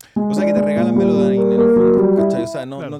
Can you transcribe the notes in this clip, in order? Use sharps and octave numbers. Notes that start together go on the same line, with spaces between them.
G#3
D4
G#3
A#2
G3
G3
A#3
A#3
F#3
G3
E4
E4